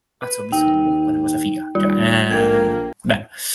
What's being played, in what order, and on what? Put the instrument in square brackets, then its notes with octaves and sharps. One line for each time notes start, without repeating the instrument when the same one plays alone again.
[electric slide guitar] B4
[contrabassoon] D#2 [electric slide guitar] D#4 [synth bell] G5
[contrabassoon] D#2 [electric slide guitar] G3 [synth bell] F4
[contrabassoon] A#1 [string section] A#3 [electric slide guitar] F4 A4 G5 [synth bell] G#6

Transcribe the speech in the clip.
Mazzo, ho visto comunque una cosa figa. Cioè, eh, beh,